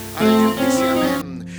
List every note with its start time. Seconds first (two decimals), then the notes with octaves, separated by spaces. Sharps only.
0.20 A3 C4
0.57 C4 C#4
0.77 E4
0.96 D#4
1.05 C#4